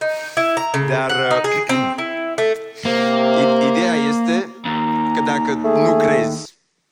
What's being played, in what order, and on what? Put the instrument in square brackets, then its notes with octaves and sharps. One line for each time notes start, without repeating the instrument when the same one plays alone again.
[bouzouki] D#4
E4
A#5
C#3
F#5
D#4
G#4
C4
E4
A3
[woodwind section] C3 [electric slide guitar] A#3
[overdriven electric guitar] D#2 [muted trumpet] A#5
[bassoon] A3 [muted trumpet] G#4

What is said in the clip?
Dar ideea este că dacă nu crezi